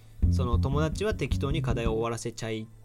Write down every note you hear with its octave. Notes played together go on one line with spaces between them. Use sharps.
F2
F2
E2
F2
F#2
F#2
C3
C#3
D3